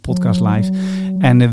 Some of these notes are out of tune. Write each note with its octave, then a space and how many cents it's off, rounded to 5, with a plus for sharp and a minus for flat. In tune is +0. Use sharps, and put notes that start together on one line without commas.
F#3 -45
F#3 +40